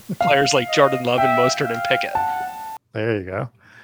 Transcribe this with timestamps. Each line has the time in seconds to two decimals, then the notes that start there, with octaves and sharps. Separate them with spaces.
0.21 F5
0.69 D#5
1.18 E5 G5
1.66 F5
2.14 F#5 A5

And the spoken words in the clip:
players like Jordan Love and Mostert and Pickett. There you go.